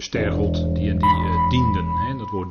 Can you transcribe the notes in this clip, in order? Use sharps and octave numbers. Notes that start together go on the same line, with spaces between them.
E1
B5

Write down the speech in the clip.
stergod die en die uh, dienden. dat woord